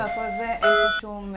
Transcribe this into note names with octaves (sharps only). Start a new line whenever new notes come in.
F5
G#4 E5 E6 F#6